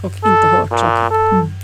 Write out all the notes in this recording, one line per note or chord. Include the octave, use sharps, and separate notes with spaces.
A4
A#2
A4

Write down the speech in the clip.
och inte hört saker.